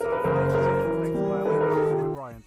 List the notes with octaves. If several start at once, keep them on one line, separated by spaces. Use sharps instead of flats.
A#4
B4
F#1 A#4 C5
F#3 A#4 C5
E3
G3
D#3 A4 B4
G#4 A#4
D#3 G4 A4
F4 G4